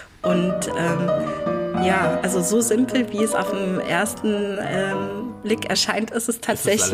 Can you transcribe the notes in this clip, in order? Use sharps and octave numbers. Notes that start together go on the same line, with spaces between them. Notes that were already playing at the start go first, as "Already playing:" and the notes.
D#5
D#2 D5
D#5
F1
B4
B4
D3 D5
D#5
D#2
D5
F3 D5
F2 F#5
F5
B3 D#5
B3
A#2
G#3
D4 D5
B4
G#3 D5
B3 D5
F#2
G#3
D3 F5
D#5
D5
G#1 B4
G#1
G#1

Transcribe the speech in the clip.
Und ähm, ja, also so simpel, wie es auf den ersten ähm, Blick erscheint, ist es tatsächlich